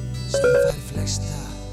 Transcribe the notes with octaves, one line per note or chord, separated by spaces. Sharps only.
C#5
B4
C#5